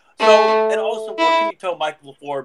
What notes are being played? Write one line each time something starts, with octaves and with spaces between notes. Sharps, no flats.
A3
E4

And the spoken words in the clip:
So, and also, what can you tell Michael LaFleur?